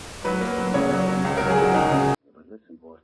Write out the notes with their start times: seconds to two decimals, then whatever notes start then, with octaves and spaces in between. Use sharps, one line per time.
0.25 F#3 B4
0.41 A#3
0.58 F#3
0.74 C#3 C#5
0.92 F#3
1.08 F#3
1.24 C#2
1.37 F#3 A#4
1.50 G#4
1.58 F#3 F#4
1.74 C#2 D#4
1.91 C#3